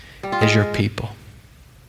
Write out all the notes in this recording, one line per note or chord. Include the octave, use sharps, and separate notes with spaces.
G3
F4
G#3